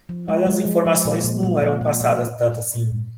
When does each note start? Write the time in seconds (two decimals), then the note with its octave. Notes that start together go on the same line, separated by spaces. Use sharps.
0.09 F3
0.28 G#3
0.47 G#3
0.66 F3
0.86 F3
1.05 A#2
1.24 A#2
1.43 A#2
1.62 A#2
1.81 A#2
2.00 A#2